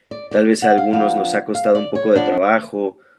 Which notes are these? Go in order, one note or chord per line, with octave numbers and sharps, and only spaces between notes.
D5
D5
F#5
F5
F3 B3 D4 F5
F5
D5
C#5
F3 B3 D4 D5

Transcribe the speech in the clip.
tal vez a algunos nos ha costado un poco de trabajo